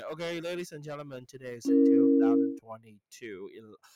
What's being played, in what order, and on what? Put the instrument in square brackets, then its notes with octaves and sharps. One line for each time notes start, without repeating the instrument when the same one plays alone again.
[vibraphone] C#4 E4 A#4